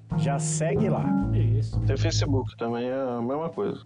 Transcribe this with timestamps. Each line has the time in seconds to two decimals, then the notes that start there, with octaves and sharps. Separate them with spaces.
0.12 D#3 F3
0.76 D3 D#3 F3 A3
1.03 G3 G#3 C#4
1.21 A1 A2
1.73 A1 G#2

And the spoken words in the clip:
Já segue lá. Isso. Tem Facebook também, é a mesma coisa.